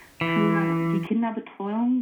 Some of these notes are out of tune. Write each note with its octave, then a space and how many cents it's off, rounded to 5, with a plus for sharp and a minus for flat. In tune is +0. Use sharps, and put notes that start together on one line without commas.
E3 +10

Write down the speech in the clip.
für die Kinderbetreuung.